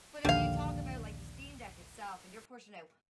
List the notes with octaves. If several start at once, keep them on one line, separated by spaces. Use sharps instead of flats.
A#1 D#2 D3 G3 F5